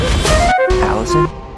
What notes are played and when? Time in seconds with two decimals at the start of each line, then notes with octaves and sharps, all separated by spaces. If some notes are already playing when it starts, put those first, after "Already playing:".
0.30 D#5
0.40 F5
0.48 F#5
0.59 C5
0.68 F#4
1.06 F4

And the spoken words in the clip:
Allison?